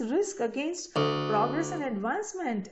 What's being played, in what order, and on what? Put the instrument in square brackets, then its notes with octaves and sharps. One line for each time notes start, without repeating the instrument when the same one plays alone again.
[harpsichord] D2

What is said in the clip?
risk against progress and advancement